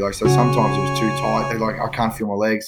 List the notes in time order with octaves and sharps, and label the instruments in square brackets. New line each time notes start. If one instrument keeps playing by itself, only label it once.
[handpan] C#3 F#4 [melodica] C#5 G#5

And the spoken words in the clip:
Like, so sometimes it was too tight. They're like, I can't feel my legs.